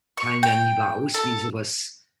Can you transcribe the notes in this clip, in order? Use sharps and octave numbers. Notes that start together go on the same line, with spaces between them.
C#6
G5
A4